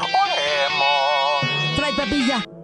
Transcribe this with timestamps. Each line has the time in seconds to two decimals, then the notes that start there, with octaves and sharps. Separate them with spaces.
0.03 G4
0.26 F4
0.48 F#4
0.70 F#4
2.03 G4
2.20 G#4